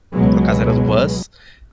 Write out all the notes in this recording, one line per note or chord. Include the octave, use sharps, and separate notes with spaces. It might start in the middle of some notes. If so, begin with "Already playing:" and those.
C#2 B2 F#3 G#3 B3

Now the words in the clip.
que por acaso era do bus.